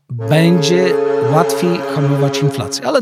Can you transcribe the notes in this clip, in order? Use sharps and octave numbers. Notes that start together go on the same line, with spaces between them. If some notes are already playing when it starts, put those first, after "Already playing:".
C#3 A4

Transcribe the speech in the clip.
będzie łatwiej hamować inflację. Ale